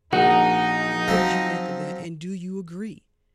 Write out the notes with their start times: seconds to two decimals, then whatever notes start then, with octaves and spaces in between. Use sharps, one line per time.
0.13 A#1 D#4 F#4
1.08 F3 F#3 C4